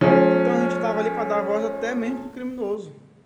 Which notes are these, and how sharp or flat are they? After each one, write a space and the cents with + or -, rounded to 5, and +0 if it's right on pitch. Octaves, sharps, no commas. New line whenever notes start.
F3 +30 A3 -45 C#4 +0